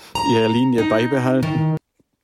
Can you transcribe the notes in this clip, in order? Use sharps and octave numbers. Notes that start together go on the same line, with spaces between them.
A#5
D#4
D#3